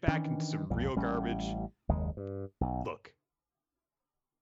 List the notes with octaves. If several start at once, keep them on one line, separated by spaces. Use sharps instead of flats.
D#3 E3 C#4 D4
B1 F2 G3
A1 G3 C#4
F#1 D#2 G#3
G2
B1